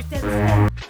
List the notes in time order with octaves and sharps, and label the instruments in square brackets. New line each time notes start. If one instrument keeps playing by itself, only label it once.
[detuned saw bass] G#2